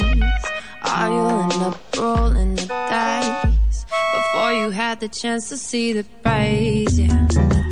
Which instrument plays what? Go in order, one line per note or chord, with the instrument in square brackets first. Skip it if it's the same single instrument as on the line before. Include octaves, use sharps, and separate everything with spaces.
[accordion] F3
[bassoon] B3 [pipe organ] F#5 A5 D#6
[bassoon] C#4
[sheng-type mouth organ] E5 C#6
[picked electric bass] B1 A#2 C#3 A3
G1 B3
C#3 E3 F3 G3